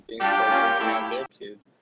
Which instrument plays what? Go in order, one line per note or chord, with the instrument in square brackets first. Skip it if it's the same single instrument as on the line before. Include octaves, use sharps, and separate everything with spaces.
[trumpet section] G3 D4 F4 G4
A#3 C#4 F4
A3 E4 G4